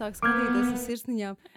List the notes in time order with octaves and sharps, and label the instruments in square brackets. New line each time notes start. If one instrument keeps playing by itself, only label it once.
[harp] A#3 G6 [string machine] B3 [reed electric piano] D6 F6 G#6